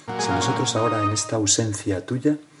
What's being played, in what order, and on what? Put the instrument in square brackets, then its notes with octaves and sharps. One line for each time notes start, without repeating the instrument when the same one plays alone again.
[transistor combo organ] A#2 F#3
G#3 G#4
F3 F4
C#4
D#4